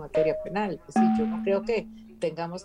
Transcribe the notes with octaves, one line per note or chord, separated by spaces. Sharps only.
D#5
A3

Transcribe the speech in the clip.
materia penal. Es decir, yo no creo que tengamos